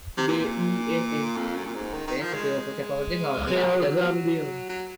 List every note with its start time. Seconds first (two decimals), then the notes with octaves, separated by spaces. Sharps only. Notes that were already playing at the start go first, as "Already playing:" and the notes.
0.17 C3
0.28 A#2
1.37 F2
1.56 F#2
1.66 A#2
1.75 G#2
1.93 D#3
2.07 D#3
2.21 F3
2.34 G#3
3.47 G#3
3.59 F#3
4.69 F#3